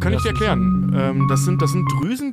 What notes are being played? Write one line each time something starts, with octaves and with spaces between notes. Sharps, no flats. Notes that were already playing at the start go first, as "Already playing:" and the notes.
Already playing: F2
C#2 D#6
F#3
C#3
C#3
C#6
C#3 D#6
C#3 C#6
C#3 C6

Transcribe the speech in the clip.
Kann ich dir erklären. Ähm, das, sind, das sind Drüsen,